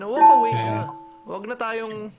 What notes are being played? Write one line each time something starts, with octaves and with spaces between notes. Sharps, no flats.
E4 C#5 A5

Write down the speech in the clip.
Walk away na. Wag na tayong,